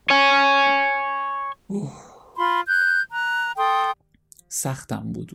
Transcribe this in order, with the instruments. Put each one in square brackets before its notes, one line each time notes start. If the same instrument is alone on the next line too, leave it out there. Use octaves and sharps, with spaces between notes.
[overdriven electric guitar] C#5 G#5
[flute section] F4 B5 C6
F#6 G6
A#5 F#6
A4 G5 C6 D#6